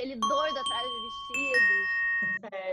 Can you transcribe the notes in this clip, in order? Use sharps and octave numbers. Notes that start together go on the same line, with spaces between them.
C#6
G7
E7
A#6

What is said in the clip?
Ele doido atrás de vestidos. Sério?